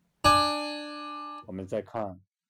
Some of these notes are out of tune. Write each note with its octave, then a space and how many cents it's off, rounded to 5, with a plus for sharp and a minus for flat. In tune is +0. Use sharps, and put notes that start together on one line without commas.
D4 +15 G#5 +0